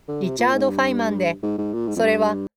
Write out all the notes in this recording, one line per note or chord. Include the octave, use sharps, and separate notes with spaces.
D3
C3
A#2
G#2
G2
G#2
G#2
A#2
G#2
F2
G2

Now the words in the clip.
リチャード・ファイマンで、それは